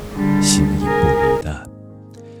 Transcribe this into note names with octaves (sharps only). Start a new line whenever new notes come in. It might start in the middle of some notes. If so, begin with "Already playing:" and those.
D3 G3
G#4 A#4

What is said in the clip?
形影不离的。